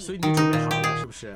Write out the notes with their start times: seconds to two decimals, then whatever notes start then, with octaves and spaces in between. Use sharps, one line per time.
0.23 D#3
0.37 D#4
0.53 A#2
0.71 G4
0.84 G#4